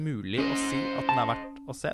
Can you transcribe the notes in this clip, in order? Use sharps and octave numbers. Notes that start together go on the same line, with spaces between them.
C#4 C5 D#5
A5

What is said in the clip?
mulig å si at den er verdt å se.